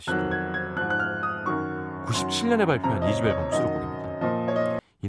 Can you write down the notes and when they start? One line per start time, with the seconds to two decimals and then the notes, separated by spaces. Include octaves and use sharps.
0.07 F2 F#6
0.10 D#3 F#3
0.31 G#6
0.54 G#6
0.76 F3 F#6
0.80 G#2
0.90 F#6
0.99 F6
1.23 D#6
1.46 F#2 D#3 F#3 C#6
2.14 F#2 D#3 F#3 C6
2.84 F2 C3 F3 A#5
3.02 D#5
3.07 C#5
3.25 D#5
3.29 C#5
3.52 F#2 D#3 F#3 D#5
4.21 A#2 F3 D#5
4.48 C#5
4.56 D#5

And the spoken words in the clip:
씨도 97년에 발표한 2집 앨범 수록곡입니다. 이